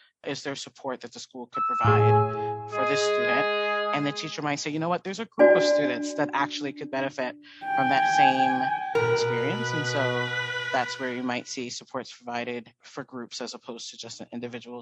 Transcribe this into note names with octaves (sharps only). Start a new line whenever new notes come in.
E6
A2 G#4
G#5
G#3 G#4
D4 F#4 D5 G#5
G5 G#5
B2 A#4 B4